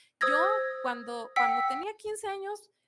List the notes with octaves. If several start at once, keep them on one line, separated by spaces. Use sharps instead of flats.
C5 D#6 E6 G#6 A#6
F#5 G5 E6 B6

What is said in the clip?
yo cuando, cuando tenía 15 años,